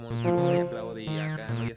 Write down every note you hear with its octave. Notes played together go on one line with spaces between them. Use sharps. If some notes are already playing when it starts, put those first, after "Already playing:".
A#2
F3
C#3
D#3
A#2